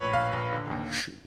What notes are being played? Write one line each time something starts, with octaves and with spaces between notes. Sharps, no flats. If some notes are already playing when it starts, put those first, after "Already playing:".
Already playing: A#1 A2 B4 C#5
A#1 F5
A#1
D3
D#2